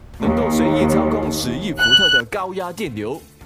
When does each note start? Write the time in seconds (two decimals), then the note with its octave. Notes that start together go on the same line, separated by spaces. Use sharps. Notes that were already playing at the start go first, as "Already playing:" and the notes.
0.23 D#2
1.80 F#6